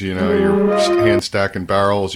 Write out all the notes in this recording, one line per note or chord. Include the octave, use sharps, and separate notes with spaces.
G3 G#4
F4 D#5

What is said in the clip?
You know, you're hand stacking barrels.